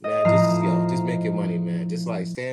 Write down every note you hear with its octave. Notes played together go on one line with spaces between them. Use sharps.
D#5
A2 F3 A#5 C7